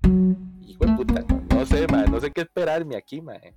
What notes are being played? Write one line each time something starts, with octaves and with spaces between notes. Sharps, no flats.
F#3
A#3
A3
A#3
C4
C4
C#4
C#4
C#4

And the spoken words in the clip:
Hijo de puta, no, no sé, man, no sé qué esperarme aquí, man.